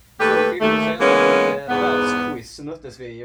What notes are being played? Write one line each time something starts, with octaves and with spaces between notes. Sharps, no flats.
D#2 A3 G4 B4
D#2 A3
E3 G#3 A#3 B3 C#4
E2 G#2 B3